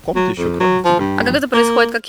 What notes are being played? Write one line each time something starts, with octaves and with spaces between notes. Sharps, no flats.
F#3
F2
F#3
F3
G2
A#3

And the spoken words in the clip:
ком-то еще, кроме тебя? А как это происходит? Как